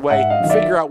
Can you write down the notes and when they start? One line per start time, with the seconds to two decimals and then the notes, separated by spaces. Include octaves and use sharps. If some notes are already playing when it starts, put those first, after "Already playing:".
0.10 G#2 E5 F#5
0.30 D#5 F5
0.40 D#3 F#3
0.50 D5 E5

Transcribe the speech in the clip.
way. Figure out